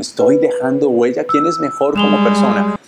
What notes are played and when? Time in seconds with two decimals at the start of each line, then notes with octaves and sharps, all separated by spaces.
0.19 B4
1.29 E6
1.96 G3 G#3 E7 F7 G7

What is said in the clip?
¿Estoy dejando huella? ¿Quién es mejor como persona?